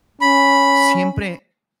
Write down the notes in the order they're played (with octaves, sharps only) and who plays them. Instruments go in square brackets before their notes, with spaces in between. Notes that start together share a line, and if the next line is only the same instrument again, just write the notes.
[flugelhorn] C#4 [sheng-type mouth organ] B5